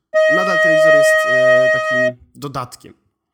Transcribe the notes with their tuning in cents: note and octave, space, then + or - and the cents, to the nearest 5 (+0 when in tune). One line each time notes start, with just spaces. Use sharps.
D#5 +15